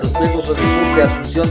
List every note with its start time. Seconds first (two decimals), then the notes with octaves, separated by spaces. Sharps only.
0.15 B4 E5 A5
0.57 B3 D4 E4
0.93 C6 F6 C#7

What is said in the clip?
los Juegos Odesur de Asunción